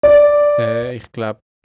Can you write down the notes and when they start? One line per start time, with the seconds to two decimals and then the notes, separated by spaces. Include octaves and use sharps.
0.03 D5